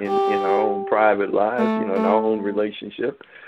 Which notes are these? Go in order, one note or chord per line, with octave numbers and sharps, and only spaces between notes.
G4
A3
A3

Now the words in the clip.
in in our own private lives, you know, in our own relationship.